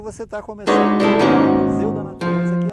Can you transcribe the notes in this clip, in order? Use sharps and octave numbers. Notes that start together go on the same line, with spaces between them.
G#3 D4 D#4 F#4 B4 C#5
G3 G#3 E4 A4
G#2 D#3 A#3 B3 C#4 F#4
F3